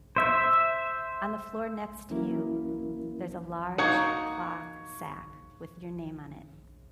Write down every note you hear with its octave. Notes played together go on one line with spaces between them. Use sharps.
C5 E5
E3 F#3 A#3 C#4 E4 A#4
A#3 D#4 F#4 C#6 G#6 C#7